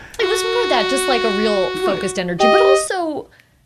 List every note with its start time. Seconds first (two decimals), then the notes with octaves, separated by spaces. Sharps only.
0.20 F#4
2.40 G4 D#5